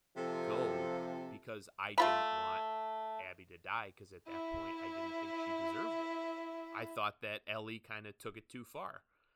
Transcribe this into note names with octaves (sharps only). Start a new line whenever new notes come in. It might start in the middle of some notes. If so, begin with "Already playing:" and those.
C3 F3 A4
A3 F4 B5
E4 E5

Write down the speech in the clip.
go because I didn't want Abby to die. Because at that point, I didn't think she deserved it. I thought that Ellie kind of took it too far.